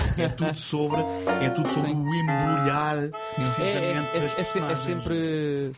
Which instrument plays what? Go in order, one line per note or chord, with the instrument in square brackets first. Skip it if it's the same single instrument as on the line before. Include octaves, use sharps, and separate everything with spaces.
[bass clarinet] F#2 [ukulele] F5 A#5
[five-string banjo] F#3 F4 A#5 [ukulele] G4 A4 D5
[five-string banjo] C4 G4 [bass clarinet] C#4 [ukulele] F#4
[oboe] A#5
[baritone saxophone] C#3 [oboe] A5
[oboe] E6
[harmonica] A4 E5